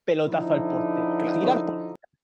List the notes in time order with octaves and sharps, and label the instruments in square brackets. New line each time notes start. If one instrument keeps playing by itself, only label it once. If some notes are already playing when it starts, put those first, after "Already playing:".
[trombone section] D3 F3 D#4 E4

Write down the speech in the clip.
pelotazo al portero. Claro, Tirar por-